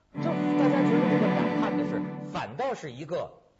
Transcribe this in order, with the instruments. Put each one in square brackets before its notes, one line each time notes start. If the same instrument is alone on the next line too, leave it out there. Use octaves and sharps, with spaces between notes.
[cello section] D3 E3 F#3 A3 B3 D4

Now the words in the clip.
就大家觉得这个感叹的是，反倒是一个